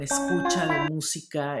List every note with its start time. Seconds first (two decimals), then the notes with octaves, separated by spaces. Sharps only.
0.10 C#4 G6
0.28 G6
0.45 F4 G#6
0.63 F7
0.69 E4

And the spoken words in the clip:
escucha de música